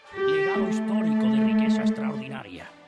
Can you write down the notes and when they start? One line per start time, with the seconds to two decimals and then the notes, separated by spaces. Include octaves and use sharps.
0.14 G4
0.64 A3